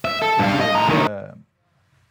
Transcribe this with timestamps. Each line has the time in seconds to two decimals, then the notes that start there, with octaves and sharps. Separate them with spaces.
0.05 E5
0.22 A4
0.39 G2 F5
0.60 D#5
0.75 A2 A#5
0.89 D2 D#3